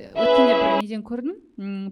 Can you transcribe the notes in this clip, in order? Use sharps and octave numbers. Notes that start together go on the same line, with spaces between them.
C#4 E4 G#4 B4 E5